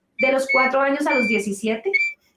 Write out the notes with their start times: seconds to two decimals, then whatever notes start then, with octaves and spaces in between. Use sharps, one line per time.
0.19 D7
0.49 C#7
1.09 D7
1.93 C#7
1.98 D7